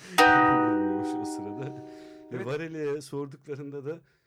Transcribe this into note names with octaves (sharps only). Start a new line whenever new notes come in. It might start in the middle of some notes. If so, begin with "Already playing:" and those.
D#4 F#4 G4 B4